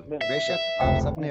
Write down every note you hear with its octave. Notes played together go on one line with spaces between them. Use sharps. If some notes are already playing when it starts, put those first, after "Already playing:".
E5
F1 C#2 C5 D#5 G5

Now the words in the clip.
बिल्कुल, बेशक आप सबने